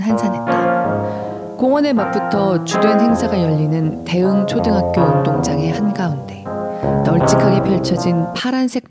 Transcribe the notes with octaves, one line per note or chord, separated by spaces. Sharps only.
A#2
F3 A#3 C#4 F4
G#2
F3 G#3 E4
A#2
F3 C4 F4 A#4
E3
G#3 C4 E4 G#4
F2
E3 A#3 F4
E2
C#3 F3 G#3
F2
C#3 F3
E2
C#3 G3 A#3 F4
G2
F3 G#3 C4
C#2
C3 E3 G#3 C#4
C2
A#2 F3 A#3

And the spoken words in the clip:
한산했다. 공원의 맛부터 주된 행사가 열리는 대흥 초등학교 운동장의 한가운데. 널찍하게 펼쳐진 파란색